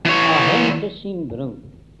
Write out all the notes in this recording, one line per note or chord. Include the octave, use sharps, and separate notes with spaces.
E3 C#5